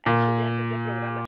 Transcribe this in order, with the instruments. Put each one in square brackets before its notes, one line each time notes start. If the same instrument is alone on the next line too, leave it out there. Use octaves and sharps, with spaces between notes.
[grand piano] A#2